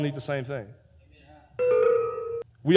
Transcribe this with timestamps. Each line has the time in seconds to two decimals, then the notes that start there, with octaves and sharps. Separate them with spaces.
1.59 B4
1.71 A4
1.83 A#4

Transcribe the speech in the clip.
need the same thing. We